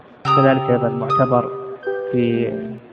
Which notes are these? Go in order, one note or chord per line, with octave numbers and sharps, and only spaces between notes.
C#3 G4 G5 A#5 D#6 E6
D#6
G4 B4 G6
A3